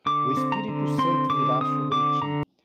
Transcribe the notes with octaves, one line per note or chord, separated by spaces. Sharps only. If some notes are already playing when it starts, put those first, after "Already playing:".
D3 D6
C4
A#5
D3
C4 C6
D3 D6
C4 D#6
D3 D6
D3 A#5